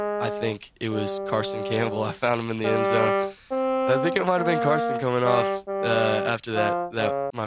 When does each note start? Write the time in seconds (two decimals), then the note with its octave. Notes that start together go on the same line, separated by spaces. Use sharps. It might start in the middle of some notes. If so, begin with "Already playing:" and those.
Already playing: G#3
0.91 G3
2.65 G3
3.51 C4
4.38 A#3
5.25 G3
5.68 G3
6.55 F3
6.98 C#3